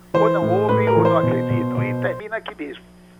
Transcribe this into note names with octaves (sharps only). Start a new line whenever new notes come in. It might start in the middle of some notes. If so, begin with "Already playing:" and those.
E3 C5
A2
A2 B4
A#4
E3
C5
B2
B2
B2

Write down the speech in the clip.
ou não ouvem ou não acreditam. E termina aqui mesmo,